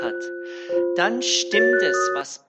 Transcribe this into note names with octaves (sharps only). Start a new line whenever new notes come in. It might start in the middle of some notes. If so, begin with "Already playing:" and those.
Already playing: F4 C5 F#6
F4 C5
F#4 A#4 C#5 A6
F#6
D#6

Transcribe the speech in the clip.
hat, dann stimmt es, was